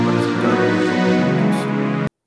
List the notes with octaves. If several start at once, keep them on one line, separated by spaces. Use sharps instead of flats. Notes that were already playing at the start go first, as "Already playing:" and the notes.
Already playing: A#2 F3 A#3 D4
F#3 B3 D#4 F#4 B4
C#3 E3 G#3